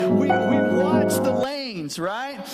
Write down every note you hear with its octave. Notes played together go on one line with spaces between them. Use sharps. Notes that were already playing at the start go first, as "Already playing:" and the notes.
Already playing: F#3 E5
G#2
C4 F#5
G#2
F#3
G#2
C4